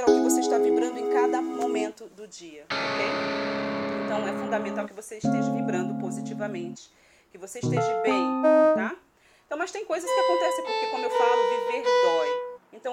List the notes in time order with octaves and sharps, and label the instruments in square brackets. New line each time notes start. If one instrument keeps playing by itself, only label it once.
[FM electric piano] C4 E4 G#4 F#5
[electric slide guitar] G#3 A3 C#4
[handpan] D3 A3 C4 C#4 C#5 F5
[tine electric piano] B2 D#3
A4 F5
C4 A5 D#6
[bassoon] D#4
[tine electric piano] A3
[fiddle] C5 B5
A4
A#4 B4
B4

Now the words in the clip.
ao que você está vibrando em cada momento do dia, ok? Então é fundamental que você esteja vibrando positivamente, que você esteja bem, tá? Então, mas tem coisas que acontecem porque, como eu falo, viver dói. Então,